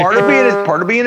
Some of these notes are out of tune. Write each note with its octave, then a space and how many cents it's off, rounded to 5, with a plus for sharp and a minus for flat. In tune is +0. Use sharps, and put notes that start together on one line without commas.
G3 +40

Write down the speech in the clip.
part of being a, part of being